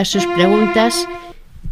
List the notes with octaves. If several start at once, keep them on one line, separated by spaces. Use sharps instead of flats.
F4